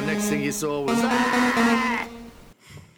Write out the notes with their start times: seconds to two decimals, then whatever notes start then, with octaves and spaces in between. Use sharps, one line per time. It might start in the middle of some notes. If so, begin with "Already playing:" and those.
Already playing: G#3
0.88 A#3
1.11 B3
1.33 B3
1.57 A#3